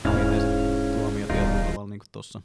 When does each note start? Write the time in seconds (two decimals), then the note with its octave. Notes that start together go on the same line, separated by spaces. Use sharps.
0.05 E1 G#2 C#4 E4 F5
1.30 D1 E2 B2 G3 D#4 F4 A#4